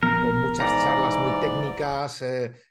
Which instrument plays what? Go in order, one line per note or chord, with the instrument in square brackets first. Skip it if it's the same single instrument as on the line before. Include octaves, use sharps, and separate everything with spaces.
[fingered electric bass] A#1 F3 B3 [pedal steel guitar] A#4
[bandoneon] G#2 E3 D5 [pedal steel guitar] A#5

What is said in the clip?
con muchas charlas muy técnicas eh,